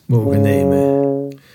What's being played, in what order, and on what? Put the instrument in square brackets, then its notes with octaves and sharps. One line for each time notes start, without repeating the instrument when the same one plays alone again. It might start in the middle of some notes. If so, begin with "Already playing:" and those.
[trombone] C#3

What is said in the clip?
mogen nemen.